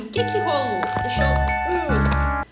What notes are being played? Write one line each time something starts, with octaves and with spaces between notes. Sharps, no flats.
G#2 F#5 A5
C#2 D#5 A6
C#7
C#2 G#3 C#4 D4 F#6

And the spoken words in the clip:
O que que rolou? Deixa eu uh,